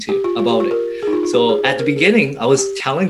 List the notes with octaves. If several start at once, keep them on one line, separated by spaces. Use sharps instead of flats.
G4
F4
F4
G4
F4
A#4
D#4 G#4
F4
F4
G4
G#4
C5
A#4
G#4
G4